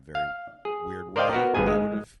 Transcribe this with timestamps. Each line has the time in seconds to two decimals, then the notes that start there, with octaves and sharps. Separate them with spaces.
0.15 F5
0.65 G#4
1.16 A#4 C5 D5 D#5 F5 G5
1.33 B3 F#4 A#4
1.55 G#1 G2 B3 G#4 G#5
1.67 G#3